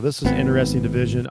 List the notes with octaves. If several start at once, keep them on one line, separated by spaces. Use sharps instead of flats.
G#1 B3 C4